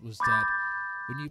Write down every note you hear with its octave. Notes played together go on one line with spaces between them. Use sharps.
B5 D6 G6 A6